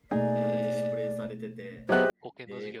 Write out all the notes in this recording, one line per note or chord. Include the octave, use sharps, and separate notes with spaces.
B2 A3 A#3 D#4 G#4 D5
F#3 B3 G4 G#4 C5 D#5 E5 F#6